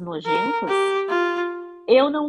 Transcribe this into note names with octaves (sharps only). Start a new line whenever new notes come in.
A#4
G4
F4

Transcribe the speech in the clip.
nojentas? Eu não